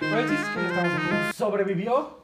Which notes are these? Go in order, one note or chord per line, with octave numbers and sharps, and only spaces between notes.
D#3 C5
D#4
G#3 F4
G#4
F3 A#4
F3 C5
F4
D#3 D#4
F3
G#3 F4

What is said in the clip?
Pero el chiste es que ya estamos aquí. Sobrevivió.